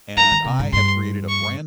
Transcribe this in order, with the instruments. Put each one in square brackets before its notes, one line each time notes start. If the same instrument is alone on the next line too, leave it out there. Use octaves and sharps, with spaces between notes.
[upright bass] F3 [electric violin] A#5
[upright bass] D#3
C3
G2
[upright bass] G2 [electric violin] C6
[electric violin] C#6